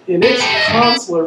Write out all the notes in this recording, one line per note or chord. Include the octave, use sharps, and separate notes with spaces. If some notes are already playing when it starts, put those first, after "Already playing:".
B3
G4 A4
D#5 E5
D2 G2
E4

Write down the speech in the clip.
in its consular